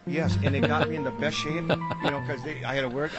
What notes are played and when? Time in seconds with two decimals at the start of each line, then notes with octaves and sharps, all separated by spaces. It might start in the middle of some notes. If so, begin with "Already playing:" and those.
0.07 F3
0.24 G2
0.58 A#3
0.97 A#4
1.19 A2
1.33 D6
1.50 E3
1.81 B5
2.00 A5
2.19 B2